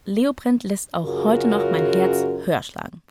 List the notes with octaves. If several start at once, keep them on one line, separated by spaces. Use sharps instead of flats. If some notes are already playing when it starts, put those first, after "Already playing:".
F#2 C#3 F4 F#4 G#4 A#4